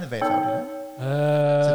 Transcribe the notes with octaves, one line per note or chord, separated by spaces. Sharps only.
D#4 C#5 G5 E6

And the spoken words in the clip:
the VFL? Do you know? Uh,